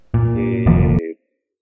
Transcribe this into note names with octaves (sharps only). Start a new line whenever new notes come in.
A#2
F1 D#3 F3 A#3